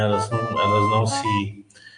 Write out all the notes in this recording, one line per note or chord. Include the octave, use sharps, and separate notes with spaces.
A4
D5
C6
C#4
B5